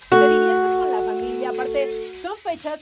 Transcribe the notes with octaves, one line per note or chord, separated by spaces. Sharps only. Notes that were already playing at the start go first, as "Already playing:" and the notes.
A3 F#4